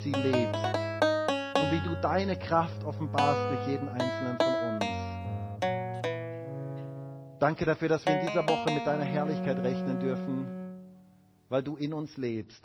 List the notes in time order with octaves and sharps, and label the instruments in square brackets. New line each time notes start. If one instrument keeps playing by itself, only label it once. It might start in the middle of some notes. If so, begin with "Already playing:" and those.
Already playing: [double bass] G#2
[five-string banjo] C#4
D#4
E4
F#4
E4
D#4
C#4
[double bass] F#2 [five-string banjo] C#4
[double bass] G#2
[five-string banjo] B3
E4
E4
[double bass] F#2 [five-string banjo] A#3
[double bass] G#2
[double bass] A#2 [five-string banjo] F#3
[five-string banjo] E3
[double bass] C#3
[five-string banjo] F#3
G#3
A#3
A#3
[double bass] F#3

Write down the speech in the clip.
sie lebst und wie du deine Kraft offenbarst durch jeden einzelnen von uns. Danke dafür, dass wir in dieser Woche mit deiner Herrlichkeit rechnen dürfen weil du in uns lebst